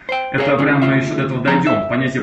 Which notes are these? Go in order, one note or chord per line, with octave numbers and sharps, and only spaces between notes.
C5 G5
G#4 A#4 C#5 F5
D3 C#4 F4 G#4
D2 D#3 F4 E5
F3 C4 G4 F#5 A#5 C6
E5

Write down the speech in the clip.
Это прям мы еще до этого дойдем. Понятие